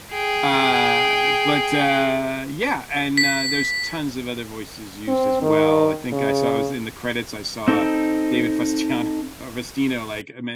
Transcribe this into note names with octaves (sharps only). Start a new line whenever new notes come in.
G#4 G5
B6
C4
D#3
C#3
C4 D#4 A4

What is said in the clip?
Uh, but uh, yeah, and uh, there's tons of other voices used as well. I think I saw I was in the credits. I saw David Fastiano. Faustino like